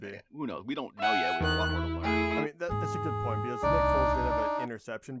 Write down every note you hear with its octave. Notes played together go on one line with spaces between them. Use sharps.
E5 F#5 G#5
E2 D#3 F#6
E4
A3 E4 G#4
E2 G#2 G#4
D1 C2 D4 D#4 D5
D5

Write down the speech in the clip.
be. Who knows? We don't know yet. We have a lot more to learn. I mean, that, that's a good point because Nick Foles did have an interception,